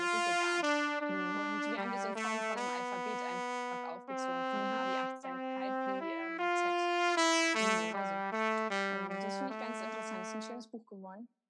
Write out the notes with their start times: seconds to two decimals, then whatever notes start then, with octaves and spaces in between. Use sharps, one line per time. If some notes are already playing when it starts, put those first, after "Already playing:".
Already playing: F4
0.62 D4
1.00 D4
1.77 G3
2.16 A3
2.54 B3
4.08 C4
5.24 C4
6.01 E4
6.39 F4
7.17 E4
7.55 A3
7.94 G3
8.32 A3
8.71 G3
9.10 G3
9.47 A3